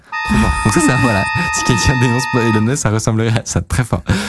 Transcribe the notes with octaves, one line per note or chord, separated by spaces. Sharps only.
A5 A#5 D#6